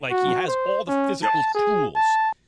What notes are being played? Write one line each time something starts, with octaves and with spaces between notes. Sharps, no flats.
F#4
C5
C#4
A5
G#4
A5